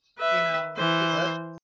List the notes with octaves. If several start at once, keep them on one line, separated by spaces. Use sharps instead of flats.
B4 E5
E3 C5